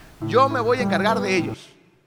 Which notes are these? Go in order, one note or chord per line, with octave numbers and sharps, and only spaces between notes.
A2
E4
G3
B3
A2